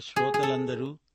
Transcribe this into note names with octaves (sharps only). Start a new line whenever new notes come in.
G#4
G#4
A4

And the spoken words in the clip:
శ్రోతలందరూ